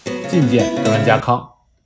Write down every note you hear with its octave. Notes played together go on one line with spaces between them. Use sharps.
F#3 B3
C#3
C#4
B3
B3 E4
C#3
E4
C#3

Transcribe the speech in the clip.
觐见德川家康。